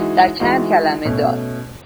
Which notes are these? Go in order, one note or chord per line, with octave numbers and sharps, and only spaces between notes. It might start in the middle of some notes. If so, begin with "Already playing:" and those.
Already playing: E3 G#3 D#4 F#4
E3 G#3 D#4 F#4
B2 A3 C#4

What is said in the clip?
در چند کلمه داد.